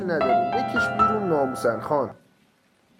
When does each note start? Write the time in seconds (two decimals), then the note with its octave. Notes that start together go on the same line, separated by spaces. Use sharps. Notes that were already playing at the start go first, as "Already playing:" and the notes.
Already playing: A2 G3
0.21 E5
0.29 F5
0.52 G5
0.76 F6
0.99 E6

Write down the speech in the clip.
نداریم. بکش بیرون ناموسن خان.